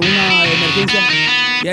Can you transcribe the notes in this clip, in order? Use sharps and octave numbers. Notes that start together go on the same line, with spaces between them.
D#3 B3
E4
C#3 F#4
B3
D#4 A#4
B3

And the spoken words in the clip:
una emergencia, ya